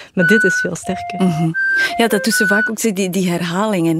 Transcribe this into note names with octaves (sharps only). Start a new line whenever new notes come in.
F#6
F5
G6
F5
C5
F#6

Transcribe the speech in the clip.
Maar dit is veel sterker. Mhm. Ja, dat doet ze vaak ook die, die herhalingen.